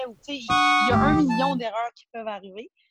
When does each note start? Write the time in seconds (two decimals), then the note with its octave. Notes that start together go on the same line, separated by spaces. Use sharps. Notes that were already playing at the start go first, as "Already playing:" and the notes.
0.50 D4 F#5 C#6 D#6
0.90 G1 A3 G4
1.13 F3
1.30 A5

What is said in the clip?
Ou, tu sais, il y a un million d'erreurs qui peuvent arriver.